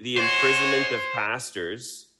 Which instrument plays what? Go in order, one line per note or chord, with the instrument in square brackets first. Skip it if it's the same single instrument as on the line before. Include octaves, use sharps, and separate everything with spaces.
[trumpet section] G#3 F#4 C#5 [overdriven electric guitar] C5